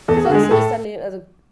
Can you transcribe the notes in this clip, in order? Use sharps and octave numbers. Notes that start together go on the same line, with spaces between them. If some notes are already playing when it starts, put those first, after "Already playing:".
E2 A4
G#4
F#4
D3 G#4
G#3
G#4
A2 A4